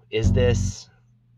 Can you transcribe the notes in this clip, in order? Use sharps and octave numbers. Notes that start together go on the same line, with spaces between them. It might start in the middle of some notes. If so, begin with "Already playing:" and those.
F#1 F#2 A#2